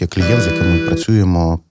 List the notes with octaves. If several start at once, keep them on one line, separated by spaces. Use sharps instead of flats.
E3 G3 B4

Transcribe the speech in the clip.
є клієнт, з яким ми працюємо